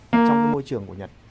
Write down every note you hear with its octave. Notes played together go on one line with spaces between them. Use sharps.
A#3